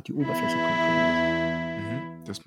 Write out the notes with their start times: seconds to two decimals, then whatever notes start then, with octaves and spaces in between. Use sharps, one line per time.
0.17 E2 E4